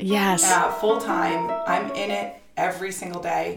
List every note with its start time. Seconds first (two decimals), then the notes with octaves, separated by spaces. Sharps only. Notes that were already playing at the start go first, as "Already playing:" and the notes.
0.10 C#4
0.30 E4
0.49 A#4
0.69 E5
0.89 C#4
1.09 E4
1.29 A#4
1.49 E5
1.68 C#4
1.89 C#5
2.08 F5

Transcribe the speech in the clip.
Yes. Uh, full time. I'm in it every single day.